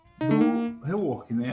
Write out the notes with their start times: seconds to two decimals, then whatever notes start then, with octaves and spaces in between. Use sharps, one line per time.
0.21 D#4
0.31 A3
0.41 A#3